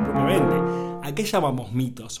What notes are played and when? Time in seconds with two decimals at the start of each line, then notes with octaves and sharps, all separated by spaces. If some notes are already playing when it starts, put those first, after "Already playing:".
Already playing: C#2
0.14 C#3
0.36 F3 A#4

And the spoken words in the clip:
propia mente. ¿A qué llamamos mitos?